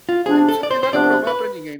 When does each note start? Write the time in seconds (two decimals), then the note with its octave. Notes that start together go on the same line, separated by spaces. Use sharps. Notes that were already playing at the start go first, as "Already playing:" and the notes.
0.09 F4
0.26 C3 F3 B3 D4 G#4
0.49 A4
0.63 D5
0.71 C5
0.83 C5
0.93 C3 F3 B3 D4 D5
1.27 B4